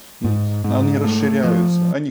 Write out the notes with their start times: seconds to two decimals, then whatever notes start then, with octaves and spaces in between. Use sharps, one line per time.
0.24 G#2
0.64 G#2
1.04 A3
1.44 F3